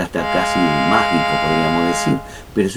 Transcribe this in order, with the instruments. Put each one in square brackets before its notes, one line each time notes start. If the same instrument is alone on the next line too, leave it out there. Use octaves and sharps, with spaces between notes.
[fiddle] G#3 F5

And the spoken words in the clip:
hasta casi mágico, podríamos decir, pero es